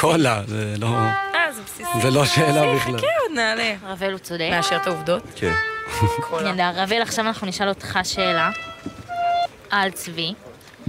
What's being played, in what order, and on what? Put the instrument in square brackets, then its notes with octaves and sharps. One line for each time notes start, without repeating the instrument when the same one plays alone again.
[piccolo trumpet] G4
F4
F4
G4
A4
A#4
E5
F5